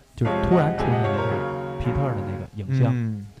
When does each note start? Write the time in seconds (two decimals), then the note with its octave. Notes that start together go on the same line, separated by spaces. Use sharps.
0.25 F2 C3 F3 G#3 C#5 F5
0.51 D#5 F#5
0.78 F2 C3 F3 G#3 G#5
0.91 D#5 F#5
1.04 C#5 F5
1.13 C5
1.17 A#4 C#5
1.31 D#2 C#3 F#3
1.84 D#2 C#3 F#3